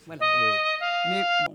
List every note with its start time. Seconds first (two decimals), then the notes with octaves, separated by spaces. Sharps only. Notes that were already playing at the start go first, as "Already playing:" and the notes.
0.20 D#5
0.80 F5